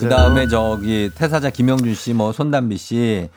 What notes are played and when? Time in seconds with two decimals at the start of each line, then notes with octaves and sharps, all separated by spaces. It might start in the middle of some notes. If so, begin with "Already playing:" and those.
0.17 D#2 F#6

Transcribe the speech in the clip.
그 다음에 저기 태사자 김영준 씨, 뭐 손담비 씨.